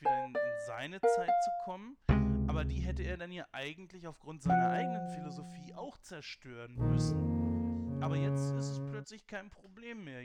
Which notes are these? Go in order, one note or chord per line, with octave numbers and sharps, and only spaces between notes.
C5 G#5
D5
A#4 F5
F5
C#2 C3 G#3
F3 F#5
A#1 D#3
F2 A#3
C#3